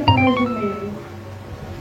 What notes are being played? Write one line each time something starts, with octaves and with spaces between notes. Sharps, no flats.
A#5
G5
C6
C#6
E6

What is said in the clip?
através do medo?